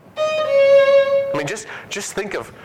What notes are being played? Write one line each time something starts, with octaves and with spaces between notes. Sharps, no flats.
D#5
C#5